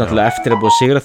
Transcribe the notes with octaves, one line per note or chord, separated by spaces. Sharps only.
D5
F#5
E4
B5
A#5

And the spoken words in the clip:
náttúrulega eftir að búið að sigra